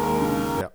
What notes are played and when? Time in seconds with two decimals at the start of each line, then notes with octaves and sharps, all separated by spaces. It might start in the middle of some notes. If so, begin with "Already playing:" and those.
Already playing: D#2 G#3 A#4
0.20 C#3